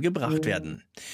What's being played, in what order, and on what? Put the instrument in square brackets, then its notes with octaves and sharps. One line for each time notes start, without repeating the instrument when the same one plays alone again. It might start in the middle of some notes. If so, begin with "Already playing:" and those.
[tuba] D#3